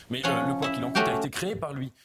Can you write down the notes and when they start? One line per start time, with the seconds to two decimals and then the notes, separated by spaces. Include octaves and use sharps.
0.23 F3 C#4 C#5 F#5
0.62 E4 E5
0.95 A3 C#4 F#4 G4 G5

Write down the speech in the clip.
Mais euh, le quoi qu'il en coûte a été créé par lui.